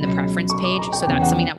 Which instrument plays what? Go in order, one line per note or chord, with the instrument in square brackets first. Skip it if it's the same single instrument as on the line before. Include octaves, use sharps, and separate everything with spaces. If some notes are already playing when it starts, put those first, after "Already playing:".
Already playing: [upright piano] C#2 B2 F#3 B5
C#6
D6
A#5
G5
E2 C#3 E3 G5
F#5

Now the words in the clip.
the preference page. So that's something that